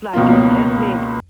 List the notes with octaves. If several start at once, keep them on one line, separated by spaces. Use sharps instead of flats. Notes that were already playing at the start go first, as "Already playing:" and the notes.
C#2 B2 A#3 C#4 F4